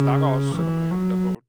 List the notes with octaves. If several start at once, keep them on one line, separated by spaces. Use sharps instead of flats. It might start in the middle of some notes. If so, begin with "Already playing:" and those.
Already playing: C#3
E3
F#3